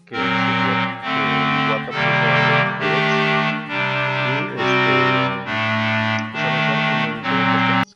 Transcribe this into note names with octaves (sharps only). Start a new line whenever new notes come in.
A#2 F#3 C4 A#4
D3 A3 C4
C3 D#3 G3 A#3 A4
A4
D#3 A3 D4 G4
C3 G3 D4
C3 G3 C4 F#4
A2 A3 D4
D#3 A3 D4
A#2 F#3 C4